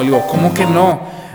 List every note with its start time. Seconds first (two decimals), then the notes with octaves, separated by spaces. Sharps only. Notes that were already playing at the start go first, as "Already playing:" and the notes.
0.12 D5 G5
0.33 G#2 F3 C4
0.57 D4 F4 G#4 C#5 A#5